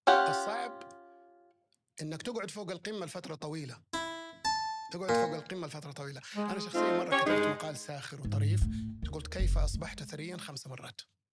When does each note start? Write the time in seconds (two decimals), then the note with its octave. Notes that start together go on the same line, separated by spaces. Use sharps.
0.07 C#4 F4 G4 F#5
3.94 E4
4.45 A5
5.09 A#2
6.35 G#3
6.74 A3 C4 D#4 F4
7.12 G4 C#5
7.27 G2 G#3 D#4 G#4
8.25 G#2
8.61 A2
9.02 D#2
9.39 F#1
9.74 G#3